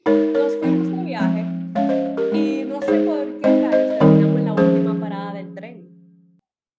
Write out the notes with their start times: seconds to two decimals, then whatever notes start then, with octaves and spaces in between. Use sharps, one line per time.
0.06 G#3 D#4 A#4 C#5
0.35 A#4 C#5
0.63 F3 C4 D#4
1.19 F3 G#3 C4
1.75 G#3 C#4 C#5 F5
1.89 C5 D#5
2.17 G4 A#4
2.32 G#3 D#4
2.82 C#5
2.88 G#3 D#4 G#4 C5
3.44 G#3 C4 D#4 C5 D#5
3.72 C5 D#5
3.90 D#5
4.00 D#3 G3 C4 D#4 A#4 C#5
4.57 F3 G#3 C#4 G#4 C5